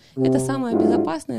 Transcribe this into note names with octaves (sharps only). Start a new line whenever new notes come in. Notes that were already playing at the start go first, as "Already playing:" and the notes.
C3
G2 F#3 G#3 E4 F4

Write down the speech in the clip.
Это самое безопасное,